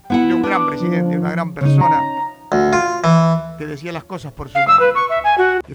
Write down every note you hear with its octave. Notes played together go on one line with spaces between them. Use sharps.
B3 E4 F#5
D4 B4 D6
F3
C#3 C#4 D#4
A#5
D2
F4
E3
F5
E6
B4
C#6
E5
G#5
F#4